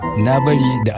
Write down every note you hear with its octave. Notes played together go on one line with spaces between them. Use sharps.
E2 A#5 C6
A5 B5
B2 G#3 B3
A5 B5